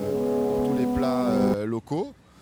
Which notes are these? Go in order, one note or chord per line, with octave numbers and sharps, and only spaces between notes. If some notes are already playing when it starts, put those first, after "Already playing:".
Already playing: C#3 G#3
B3
B3
B2 G3